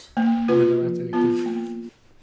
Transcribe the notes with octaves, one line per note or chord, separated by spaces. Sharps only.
A#3
F4 B4
F3
B3 F4 B4
A#3